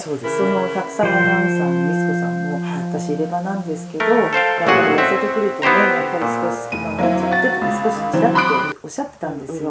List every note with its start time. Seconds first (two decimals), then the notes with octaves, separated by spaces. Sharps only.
0.24 C#3 E3 E4 A#4
1.03 F3 C5
4.00 A3 A#4
4.33 A4 C5 F5 G5
4.67 A1 A#2 F#3 F#4 G#4 F#5
4.98 C4 E5
5.62 B3 E4 G4 C5 A#5
6.22 A#2
6.72 F1 D#7
6.98 F#3 A#3 C4 E4
7.31 F#4 A6
7.61 C#2
8.13 E3 F#3 C4
8.35 B5 C6 D6 D#6 F#6 D7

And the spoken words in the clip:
そうですねの100歳アナウンサーのみつこさんも、はい私入れ歯なんですけど、うんやっぱり痩せてくるとね、やっぱり少し隙間が空いちゃってとか少しちらっておおっしゃってたんですよ。